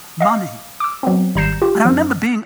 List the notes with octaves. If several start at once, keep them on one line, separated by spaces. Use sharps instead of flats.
D#5 F5
D6 E6
F#3 B3 C4
G#1 G3 A#5 G6 C7 E7
F4 G4
F#2 F3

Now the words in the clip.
money. And I remember being